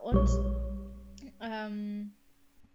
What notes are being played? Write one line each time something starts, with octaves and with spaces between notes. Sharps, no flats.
A#1 G3 C#5